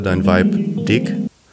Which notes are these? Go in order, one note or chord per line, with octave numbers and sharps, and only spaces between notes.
D#3 G3
G3 A#3
F3 G#3
D#3 G3
A#3
G#3 C4
G3 A#3